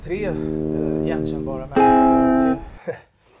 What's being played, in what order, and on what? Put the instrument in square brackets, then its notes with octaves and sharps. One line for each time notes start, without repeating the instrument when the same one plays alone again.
[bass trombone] D#2
[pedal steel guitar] C4 [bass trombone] E4 [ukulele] G#4 G#5